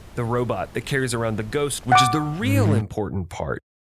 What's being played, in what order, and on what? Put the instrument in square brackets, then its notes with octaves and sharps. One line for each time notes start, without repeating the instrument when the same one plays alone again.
[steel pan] F#5 D6
[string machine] G#2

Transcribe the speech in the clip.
the robot that carries around the ghost, which is the real important part.